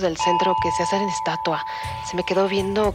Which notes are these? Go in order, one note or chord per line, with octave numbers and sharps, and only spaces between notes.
A5 B5